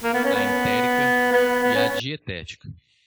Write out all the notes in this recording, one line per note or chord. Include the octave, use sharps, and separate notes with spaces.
A#3
B3
C#4
B3
B3
B3
C#4